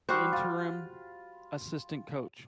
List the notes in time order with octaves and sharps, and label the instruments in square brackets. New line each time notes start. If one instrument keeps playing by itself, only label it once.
[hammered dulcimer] G3 [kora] F#4 C5
[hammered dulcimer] F4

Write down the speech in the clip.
interim assistant coach.